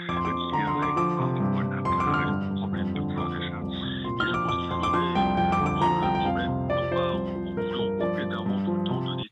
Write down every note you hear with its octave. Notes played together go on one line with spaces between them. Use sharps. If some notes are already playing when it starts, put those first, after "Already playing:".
Already playing: F3
F2 D6
C6
D6
F2
D3 A#5
C6
D3
D6
F3 D6
C3
G2
G2
F2 C6
D6
D3
F6
G2
G2
F2
D3
F2 D6
F3
C2
C3
A#2 C6
F6
F3
D6
F2 D6
F2 C6
D6
F3 C6
C2 G5
F2 G5
D6
D3
D6
F3 A#5
C2 G5
G5
F2 F5
C3
F2 D5
F3 C5
C2
F3
G2 A#4
G2 A#4
F3 D5
G2
G2
F3
C3